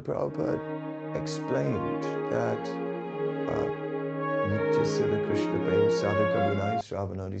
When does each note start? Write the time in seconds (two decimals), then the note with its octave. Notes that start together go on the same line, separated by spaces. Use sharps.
0.23 D#3 C#4 D#4
0.96 D#3 C#4
1.31 D#4
1.67 D#3 A#3 C#4 F4
2.03 G#4
2.39 F3 A#3 C#4 G#4
2.75 G#4
3.12 D#3 C#4
3.83 D#3 C#4
4.20 C#5
4.55 D#3 G#3 C#4 A#4
4.91 G#4
5.27 F3 G#3 C#4 D#4
5.63 A#4
5.99 F3 G#3 C#4 C#5
6.36 F5